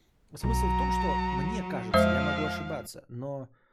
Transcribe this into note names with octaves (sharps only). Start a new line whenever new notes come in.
B1 F#3 A#5
F2 F3 G#3 C5 E5 F5